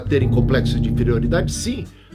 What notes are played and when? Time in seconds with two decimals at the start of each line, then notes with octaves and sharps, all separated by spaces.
0.21 F#1 D2 A#2